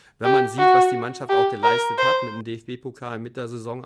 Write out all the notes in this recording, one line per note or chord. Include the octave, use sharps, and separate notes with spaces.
G4
F#4
G4
A#4
C5